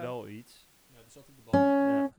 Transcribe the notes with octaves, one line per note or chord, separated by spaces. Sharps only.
C#4